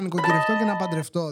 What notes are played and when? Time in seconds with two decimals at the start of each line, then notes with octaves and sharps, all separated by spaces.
0.18 B5
0.24 A5
0.29 D#5